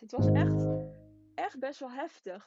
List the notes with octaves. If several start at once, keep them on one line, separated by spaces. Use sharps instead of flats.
G#1 G#2 D#3